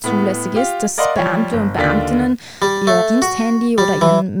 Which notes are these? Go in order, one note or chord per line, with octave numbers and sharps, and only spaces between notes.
A2 B3
F4 G4
A#4 D5 D#5 F5 F#5 C6
F3 G3 C#5
G1
D#2 D3 F4 D5 A6 B6
G3
A3
F#4
G3
E3